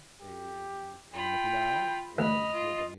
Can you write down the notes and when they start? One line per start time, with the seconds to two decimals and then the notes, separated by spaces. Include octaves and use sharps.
0.21 G4
1.14 F4 G5 B5
2.18 D2 D#5 B5 F6
2.53 F4